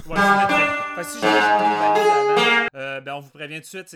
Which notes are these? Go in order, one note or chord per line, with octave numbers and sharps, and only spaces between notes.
G3
D4
G#2
G#2
G#4
A#3